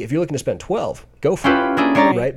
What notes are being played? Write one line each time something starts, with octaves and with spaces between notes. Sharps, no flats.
C#4 E4 F4 G4 A4 B4
A#3 D4 E4 G#4 A4
D4 C#5 D5 A#5 A6